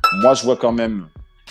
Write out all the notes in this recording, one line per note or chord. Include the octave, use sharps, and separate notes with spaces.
E6